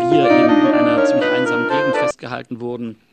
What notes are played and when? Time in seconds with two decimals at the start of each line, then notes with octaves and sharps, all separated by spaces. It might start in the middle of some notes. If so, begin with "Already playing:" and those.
Already playing: F4
0.12 F4
0.24 D5
0.30 D#4
0.42 D#4
0.48 D4 D#5
0.65 C#5
0.72 D5
0.97 A#4 C#5
1.21 D#4 B4
1.46 A#4
1.70 A4 C5
1.94 A4 B4 D5